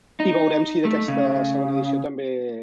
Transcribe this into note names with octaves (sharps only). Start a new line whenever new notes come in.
D#4
A3
C#3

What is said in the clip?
i veurem si d'aquesta segona edició també